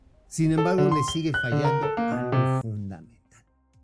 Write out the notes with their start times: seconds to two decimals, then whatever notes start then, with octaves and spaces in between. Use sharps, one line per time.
0.58 A4
0.78 D3
0.91 C6
1.08 G7
1.34 F#6
1.52 D3
1.65 A#4
1.83 A4
1.97 A#3
2.12 B2
2.32 C3